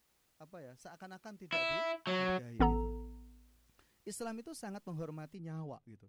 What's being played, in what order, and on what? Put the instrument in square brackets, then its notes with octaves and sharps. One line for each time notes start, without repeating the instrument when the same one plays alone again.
[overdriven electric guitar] E4
F#3
[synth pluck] A1 B3 A4 A#5